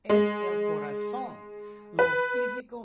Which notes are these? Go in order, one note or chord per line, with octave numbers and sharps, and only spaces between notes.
G#3
B4